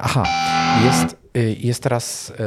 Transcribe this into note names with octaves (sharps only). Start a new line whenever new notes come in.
E2 G5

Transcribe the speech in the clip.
Aha, jest, jest teraz...